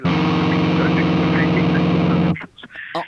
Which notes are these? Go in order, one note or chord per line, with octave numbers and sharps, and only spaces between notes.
F2 D#3